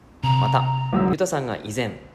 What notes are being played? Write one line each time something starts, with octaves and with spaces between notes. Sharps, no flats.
C3 A#5
C2 F#2 E6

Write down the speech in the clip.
またゆたさんが以前